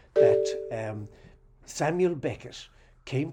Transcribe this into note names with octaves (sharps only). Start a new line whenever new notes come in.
G4 A4 D5